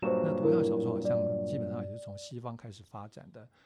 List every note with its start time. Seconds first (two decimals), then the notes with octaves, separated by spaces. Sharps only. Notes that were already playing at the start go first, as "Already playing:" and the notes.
0.02 G2 A#2 F#3 C5 C#6 E7
0.42 E4 A#4
1.05 D5